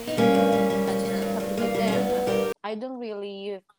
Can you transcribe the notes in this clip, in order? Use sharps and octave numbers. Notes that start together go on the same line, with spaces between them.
D#4
G3 A#3 C#4
G2
G3
G3
G3
G3
G2
G2
G2 A#3
G3
C#4
G2 B3
G2
G2 G4 A#4